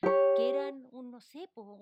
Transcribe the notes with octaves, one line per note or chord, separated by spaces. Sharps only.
G4 C#5